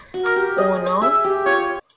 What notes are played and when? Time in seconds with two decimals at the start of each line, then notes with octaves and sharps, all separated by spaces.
0.14 F#4
0.25 A#4
0.36 G4
0.58 G#4 D#5
1.02 G#4 E5
1.24 G4
1.46 F4 C#5